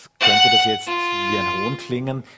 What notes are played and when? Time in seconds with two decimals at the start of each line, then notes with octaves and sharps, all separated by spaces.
0.20 F#5
0.87 F4